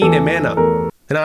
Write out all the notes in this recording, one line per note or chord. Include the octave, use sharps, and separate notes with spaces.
E2 E3 A3 A4
E2 E3 A3 A#4